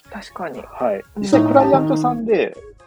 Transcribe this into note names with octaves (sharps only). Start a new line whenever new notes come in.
A2 D#4
G4 A5
D#3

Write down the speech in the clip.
確かに。はい。うん実際クライアントさんで、